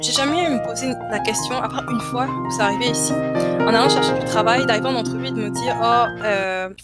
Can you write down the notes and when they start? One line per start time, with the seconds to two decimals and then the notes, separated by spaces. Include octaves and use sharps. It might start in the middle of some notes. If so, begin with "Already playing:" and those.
Already playing: D#3
0.16 A#2 D6
0.28 F5
0.41 F3 D#5
0.53 D#5
0.65 A#2 F5
0.89 F3 G5
1.01 F5
1.10 G5
1.14 C3 G#5
1.26 A#5
1.38 D#3 C6
1.50 D6
1.63 C3 D#6
1.75 F6
1.88 D#3 D6
2.00 D6
2.12 C3
2.28 C6
2.37 F3
2.45 A#5
2.62 C3 A#5
2.86 D#3 D#5
3.10 C3 D#5
3.35 F3 D5
3.60 C3 A#4
3.72 A#4
3.84 D#3 G#4
3.96 A#4
4.08 A#2 C5
4.21 C5
4.34 F3
4.57 C3 F6
4.82 F3
5.06 C3
5.31 F3
5.55 A#2 A#5
5.67 G#5
5.79 F3 A#5
5.92 G6
6.05 A#2 G6
6.21 F6
6.29 F3